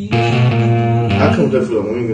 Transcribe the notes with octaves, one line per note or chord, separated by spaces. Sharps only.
A#2
B2
A#2
G2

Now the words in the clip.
I come there for the wing.